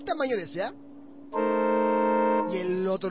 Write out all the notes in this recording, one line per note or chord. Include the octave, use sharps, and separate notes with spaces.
A3 D#4 A4 A#4 C5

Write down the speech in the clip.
tamaño desea? Y el otro